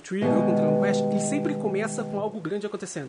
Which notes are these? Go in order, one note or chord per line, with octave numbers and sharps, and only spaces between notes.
B2 D#3 G3 G#3 B3